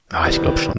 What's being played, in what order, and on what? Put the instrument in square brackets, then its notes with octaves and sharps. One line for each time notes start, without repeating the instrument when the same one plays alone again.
[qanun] C3 D#3 G3 B3 [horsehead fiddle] E4